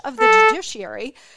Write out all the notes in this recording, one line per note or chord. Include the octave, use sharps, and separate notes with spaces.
A4